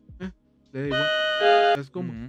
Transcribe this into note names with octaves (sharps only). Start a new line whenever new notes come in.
D#5 F#6
G#4 F5